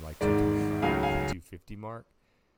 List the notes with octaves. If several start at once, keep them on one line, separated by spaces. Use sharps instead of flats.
G#1 G#2 G#3 D5
C#2 C#3 F#3 A3 F5 G#5
F5 G#5